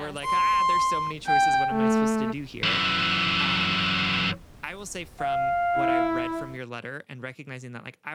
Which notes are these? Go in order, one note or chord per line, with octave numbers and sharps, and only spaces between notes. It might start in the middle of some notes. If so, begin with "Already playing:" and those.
C6
G5
A3
F#2 E3
F5
E4